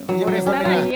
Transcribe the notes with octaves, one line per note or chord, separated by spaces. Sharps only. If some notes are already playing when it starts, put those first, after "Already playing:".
Already playing: C#4
F#3
F#3
C#4
F#3